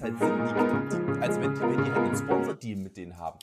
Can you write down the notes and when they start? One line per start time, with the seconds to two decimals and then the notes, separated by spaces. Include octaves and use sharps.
0.03 A#2
0.21 G#3 B3 D#4 A#4
0.38 A#2
0.55 G#3 B3 D#4 A#4
0.73 C#3
0.91 F3 G#3
1.08 C#3
1.26 F3 G#3
1.43 C#3
1.60 G#3 B3 F4 A#4
1.78 C#3
1.95 G#3 B3 F4 A#4
2.13 C#3
2.30 G#3 C#4 F#4 A#4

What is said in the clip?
halt Sinn, die, die also wenn die wenn die halt einen Sponsor-Deal mit denen haben,